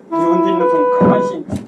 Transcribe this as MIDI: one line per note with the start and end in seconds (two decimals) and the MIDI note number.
0.11 0.59 64
0.60 1.31 71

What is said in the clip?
日本人のその下半身